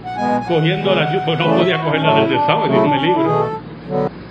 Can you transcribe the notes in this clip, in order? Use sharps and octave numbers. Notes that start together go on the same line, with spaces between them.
F#5
B2 G#3 B3 G#5
G#5
F#5
C#3 G#3 B3
C#3 E3 A3 B4
D5
E5
F#4
E4
C#4
A2 F#3 A3 D4
E4
D4
C#3 F#3 A3
E4
D4
C#4
D4
E4
B2 A3 G#4
A4
D3 F#3 B3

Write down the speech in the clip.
cogiendo la lluvia, pues no podía cogerla del desagüe, Dios libre.